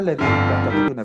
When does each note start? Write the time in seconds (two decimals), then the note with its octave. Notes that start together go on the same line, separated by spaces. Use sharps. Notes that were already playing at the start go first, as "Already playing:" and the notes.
0.18 G1 F2 D3
0.70 D#3 G3